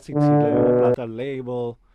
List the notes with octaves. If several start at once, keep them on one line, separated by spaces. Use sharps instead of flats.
D3
B2